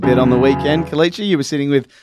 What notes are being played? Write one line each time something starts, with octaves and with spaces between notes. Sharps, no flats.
E2 C#3 F#3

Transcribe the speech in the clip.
bit on the weekend. Kelechi, you were sitting with